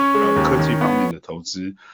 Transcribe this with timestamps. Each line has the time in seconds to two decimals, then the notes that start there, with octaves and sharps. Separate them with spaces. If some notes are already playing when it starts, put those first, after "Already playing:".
Already playing: C#4 C#5
0.14 G#3
0.36 D#2
0.59 D#3
0.81 B3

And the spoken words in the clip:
呃科技方面的投资。